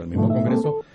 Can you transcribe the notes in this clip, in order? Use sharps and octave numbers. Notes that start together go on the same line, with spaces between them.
G#2 B2 D3 F3 A3
A2 D#3 E5
G#3 A#3 C4 A4
A4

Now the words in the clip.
El mismo Congreso